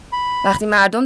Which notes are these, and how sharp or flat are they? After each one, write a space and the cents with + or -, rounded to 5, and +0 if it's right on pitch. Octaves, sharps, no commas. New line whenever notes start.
B5 +0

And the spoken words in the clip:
وقتی مردم